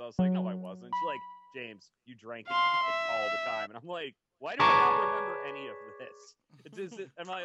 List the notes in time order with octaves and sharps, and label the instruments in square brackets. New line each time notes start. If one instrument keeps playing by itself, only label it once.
[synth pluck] F#3
B5
[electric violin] F5 C6
E5
[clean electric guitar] G#4 B4 C#5 D5 A5 A#5